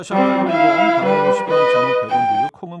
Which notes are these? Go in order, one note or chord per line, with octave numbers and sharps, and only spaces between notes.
G3 C4
E4 F5
G3 B4
B4 D#5
G5